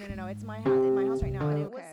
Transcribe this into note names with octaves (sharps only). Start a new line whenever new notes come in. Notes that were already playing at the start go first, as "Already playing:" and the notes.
G#2
C3
C3
D3